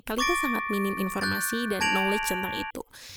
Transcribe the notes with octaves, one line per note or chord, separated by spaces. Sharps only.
C#6 D6 A6 A#6 D7
F#6 G6 A6
A5 G#6 A#6 D7 F7 F#7